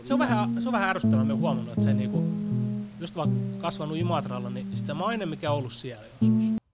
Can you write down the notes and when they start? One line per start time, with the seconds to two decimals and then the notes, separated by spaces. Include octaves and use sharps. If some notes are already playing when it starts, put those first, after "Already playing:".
0.11 B3
0.28 B2 A#3
1.03 A2 A3
1.40 E3
1.77 A2 G#3
2.14 E3
2.51 B2
3.25 B2 G3
4.00 A#2
4.73 A#2
5.47 A#2
6.21 A#2 A3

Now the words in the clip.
se, on vähän, se on vähän ärsyttävää, me huomannut, että se niinku, just vaikka kasvanut Imatralla, niin sit se maine, mikä on ollut siellä joskus.